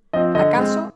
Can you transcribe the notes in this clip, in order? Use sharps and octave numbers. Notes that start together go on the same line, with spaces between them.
F3 C4 D#5
D3 D#5
G#3 C4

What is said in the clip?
¿Acaso